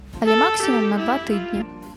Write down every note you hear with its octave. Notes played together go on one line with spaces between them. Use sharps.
A4
G4
E4
F4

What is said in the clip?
але максімум на два тыдні.